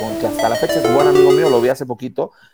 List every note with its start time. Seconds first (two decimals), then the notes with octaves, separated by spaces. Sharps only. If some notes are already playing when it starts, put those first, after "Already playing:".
Already playing: D#5
0.09 E4
0.24 D4
0.39 E5
0.54 D#5
0.69 E4 D5
0.84 F4 A4
0.99 F#4 G#4
1.15 F#4 G4
1.30 G#4
1.45 G#4